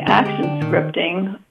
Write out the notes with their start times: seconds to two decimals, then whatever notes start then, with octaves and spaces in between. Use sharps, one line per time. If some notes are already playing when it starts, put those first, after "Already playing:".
Already playing: D3
0.08 G#3
0.25 G4
0.43 D3 D4
0.61 A#2 D#3